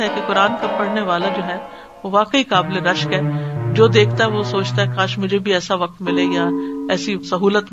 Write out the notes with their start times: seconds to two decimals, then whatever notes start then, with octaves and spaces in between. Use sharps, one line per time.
0.06 F#3 A#3 B3 D4 D#4
0.32 G#3 E5 F#5
0.47 A#5
0.62 G3 A3 A#4 C#5 D#5
1.20 E3 A3 C#4 F4
2.54 D#3
2.98 D3
3.56 A#2
4.13 B2
6.07 C#4 F4 F#4 A4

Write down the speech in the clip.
ہے کہ قرآن کا پڑھنے والا جو ہے وہ واقعی قابل رشک ہے۔ جو دیکھتا ہے وہ سوچتا ہے، کاش مجھے بھی ایسا وقت ملے یا ایسی سہولت